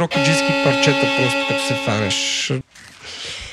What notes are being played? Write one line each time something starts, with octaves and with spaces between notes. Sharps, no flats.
C#4 A4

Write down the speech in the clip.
рокаджийски парчета, просто като се фанеш.